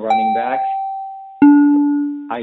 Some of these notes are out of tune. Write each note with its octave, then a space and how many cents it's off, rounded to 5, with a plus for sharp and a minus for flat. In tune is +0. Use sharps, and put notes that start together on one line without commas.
G5 -15
D4 -25